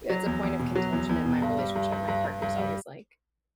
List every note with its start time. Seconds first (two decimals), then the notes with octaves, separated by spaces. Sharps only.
0.10 F#3
0.26 E2
0.43 E2
0.59 B2
0.75 F#3
0.93 E2
1.09 E2
1.25 B2
1.42 G2
1.58 G3
1.76 G2
1.92 G2
2.08 G2
2.25 G2
2.42 G2
2.58 G3